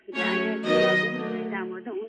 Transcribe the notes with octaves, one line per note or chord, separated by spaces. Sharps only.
F#3 A3 C#4 C#5
D#3 F#3 B3 D#5
D3 F#3 A3